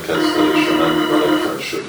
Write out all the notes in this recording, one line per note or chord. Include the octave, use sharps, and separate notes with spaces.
D#4 F4 B5